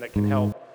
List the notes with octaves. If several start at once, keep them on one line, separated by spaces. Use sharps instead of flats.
G#2